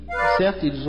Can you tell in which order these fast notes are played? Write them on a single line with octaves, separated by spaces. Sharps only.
F5 B4 D5 A#4